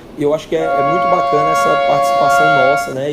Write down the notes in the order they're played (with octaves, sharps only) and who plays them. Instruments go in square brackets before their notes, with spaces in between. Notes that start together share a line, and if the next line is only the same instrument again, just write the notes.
[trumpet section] C#5 F5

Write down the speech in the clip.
E eu acho que é, é muito bacana essa participação nossa, né?